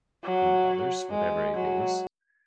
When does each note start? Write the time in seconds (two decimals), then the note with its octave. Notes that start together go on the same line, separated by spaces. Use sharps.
0.24 F#3
1.10 G#3
1.54 F#3